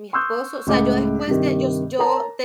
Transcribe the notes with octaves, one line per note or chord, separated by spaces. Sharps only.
C6 C#6 D#6 E6 F#6 G6
C#2 A2 D#5 D6
G2 C3 D#3
A#4 C#5 A5 A#5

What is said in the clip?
mi esposo. O sea, yo después de, yo, yo te